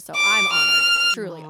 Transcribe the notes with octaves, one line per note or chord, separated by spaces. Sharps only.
D6
F6